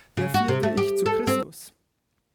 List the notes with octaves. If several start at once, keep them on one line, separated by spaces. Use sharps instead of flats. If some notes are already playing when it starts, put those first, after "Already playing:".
C#3
F#4
C3
A3
G4
A4
C4